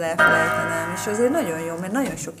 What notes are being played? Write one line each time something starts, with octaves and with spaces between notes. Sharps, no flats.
A1 D#5 F6 G6